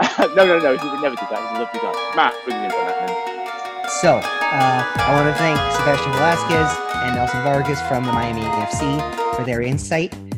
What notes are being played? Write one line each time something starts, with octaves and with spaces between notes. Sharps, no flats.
D5
G#5 D#6
D5
G#5 D#6
D5
F5 B5
D5
F5 B5
A#4
D5 G#5
A#4
D5 G#5
F#4
A#4 F5
F#4
A#4 F5
F#4
D5 F5
F#4
D5 F5
D#4
G#4 D5 G#5
D#4
G#4 D5 G#5
B4
D5 F5 G#5
B4
D5 F5 G#5
G#4
B4 D5
G#4
B4 D5
G#4
D#5 F#5
G#4
D#5 F#5
F#4
B4 F5
F#4
B4 F5
F4
G#4 D#5 A#5
F4
G#4 D#5 A#5
F4
A#4 D#5
F4
A#4 D#5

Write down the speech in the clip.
no, no, no. He would never do that. He's a lovely guy. Matt, bring it in from that. So uh, I want to thank Sebastian Velasquez and Nelson Vargas from the Miami FC for their insight.